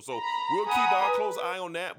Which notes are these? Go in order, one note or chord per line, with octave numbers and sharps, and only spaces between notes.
A#5 B5
F#5 G#5 A#5 B5 D#6
B4